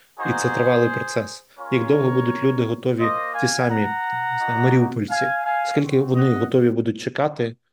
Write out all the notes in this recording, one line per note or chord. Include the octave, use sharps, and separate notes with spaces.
A#3 D#4 F#4 G#4 C5
G#3 C#4 F4 A#4 C#5
A#3 F4 C5 D#5
F5 G#5
F#5 A#5
A#3 D#4 F#4
F5 G#5
F5 G#5
C4 F#4
D#5 F#5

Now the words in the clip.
і це тривалий процес. Як довго будуть люди готові, ті самі не знаю, маріупольці, скільки вони готові будуть чекати